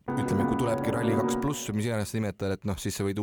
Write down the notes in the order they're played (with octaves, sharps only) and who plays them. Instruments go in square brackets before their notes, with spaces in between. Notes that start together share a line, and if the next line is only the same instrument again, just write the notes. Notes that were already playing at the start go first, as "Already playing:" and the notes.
[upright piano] C#2 B3
B3
B2 A#3
C#2 B3
C#2
C#2 C#4
D4
C#2
B3
B2 A#3
B3
B2
A#3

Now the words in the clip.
ütleme, kui tulebki Rally2 pluss või mis iganes sa nimetad, et noh, siis sa võid